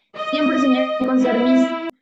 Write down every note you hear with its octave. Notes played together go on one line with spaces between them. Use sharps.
D#5
E4